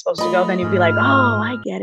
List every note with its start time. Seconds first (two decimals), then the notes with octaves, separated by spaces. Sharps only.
0.18 A3 F4 D#5 B5
0.63 G#2 F6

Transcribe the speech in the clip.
supposed to go then you'd be like oh i get